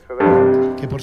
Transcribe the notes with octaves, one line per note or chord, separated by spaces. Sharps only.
G2
F2
C3